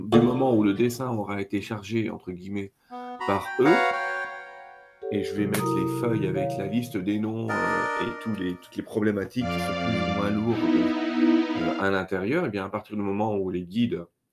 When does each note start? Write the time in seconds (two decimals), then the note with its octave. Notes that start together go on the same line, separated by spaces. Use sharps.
0.13 A#2 D3
2.91 B3
3.20 F#4 A#5 B5
3.45 G5
3.65 F#4 B4 C#5 F5 F#5 A#5
3.92 C#5 G5
5.02 G4 A4 C#5 F#5
5.38 C3 F#3
5.59 E4 F#4 A#4 A#5 D#6
6.10 D#3
6.34 C#5 F5
7.49 D4 A#4 D5 D#5
9.39 F2 D5 F5 D6
10.47 B3 D#4 E4
11.51 F5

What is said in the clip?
moment où le dessin aura été chargé, entre guillemets, par eux, et je vais mettre les feuilles avec la liste des noms euh, et toutes les problématiques qui sont plus ou moins lourdes euh, à l'intérieur, et eh bien à partir du moment où les guides